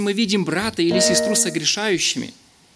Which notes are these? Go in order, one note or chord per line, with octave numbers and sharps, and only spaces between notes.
A#3 D#5